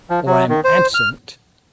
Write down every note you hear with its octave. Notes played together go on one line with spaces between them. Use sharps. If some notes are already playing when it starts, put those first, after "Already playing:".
F3
F#3
D#3
C5
F6